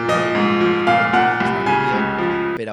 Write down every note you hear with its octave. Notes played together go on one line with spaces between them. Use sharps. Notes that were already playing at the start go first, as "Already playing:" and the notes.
Already playing: A#2
F3 D#5
G#2
F3
A#2 F5
A#2 F#5
C2
C#3 G#5
C#2
F3